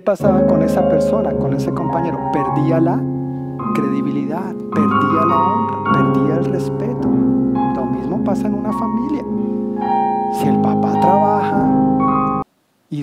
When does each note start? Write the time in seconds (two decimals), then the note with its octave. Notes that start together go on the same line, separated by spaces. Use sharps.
0.19 D#2 D#3 G#3 C4 C#5
0.48 C5 D#5
0.76 C#5 F5
1.33 C#2 C3 G3
1.67 C6
1.78 A#5
1.89 F5 G#5
2.17 G5 A#5
2.36 C#6
2.46 F2 C#3 F3 C4 G#5 C6
3.59 A#2 G#3 C4 C6 D#6
4.72 G#2 G3 C4 C6 D#6
4.91 C#6 F6
5.10 C6 D#6
5.29 A#5 C#6
5.85 C#2 C#3 G3 C4 C#6 F6
6.99 C2 A#2 G#3 C4
7.55 G#5 C6
8.12 C2 A#2 G#3 C4
8.68 A#5 C#6
9.25 A#2 G#3 C4
9.76 G#5
9.81 G5 A#5
10.38 G#2 D#3 G#3 C4
10.95 G5 A#5
11.51 C2 C3 D#3 G#3 C4
12.00 C#6
12.08 C6 D#6